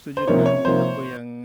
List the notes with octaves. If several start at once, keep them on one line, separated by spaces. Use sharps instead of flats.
C5
C3 F3 A#3 D#4 C#5
C#5
C3 F3 A#3 D#4 C5